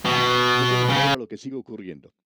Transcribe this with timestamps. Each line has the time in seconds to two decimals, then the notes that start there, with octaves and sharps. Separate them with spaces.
0.05 B2
0.90 C#3